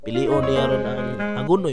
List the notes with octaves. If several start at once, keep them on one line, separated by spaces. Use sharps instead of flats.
F4
D#4 D#5
C4 C#5
A#3 G#4 C5
G#3
G#3
G#3
G#3